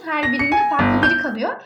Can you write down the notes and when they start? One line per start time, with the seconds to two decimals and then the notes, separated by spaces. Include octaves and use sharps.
0.23 A#6
0.39 C#7
0.52 G#5
0.79 G1
1.03 G6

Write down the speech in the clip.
Her birinde farklı biri kalıyor.